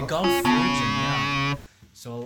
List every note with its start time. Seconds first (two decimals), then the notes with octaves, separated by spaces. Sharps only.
0.24 C#4 F4
0.45 C#3 B3 A5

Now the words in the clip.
the Gulf region. Yeah, so